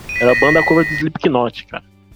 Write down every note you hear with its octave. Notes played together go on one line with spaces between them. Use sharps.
D#7
B6
D#7
A#6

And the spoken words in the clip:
era a banda cover do Slipknot, cara.